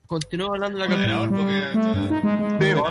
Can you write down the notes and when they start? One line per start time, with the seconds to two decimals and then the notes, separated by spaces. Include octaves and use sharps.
0.88 G3
1.04 A2
1.30 G3
1.74 A3
1.94 G2
2.10 D#4
2.23 G#3
2.39 G#3
2.59 D#3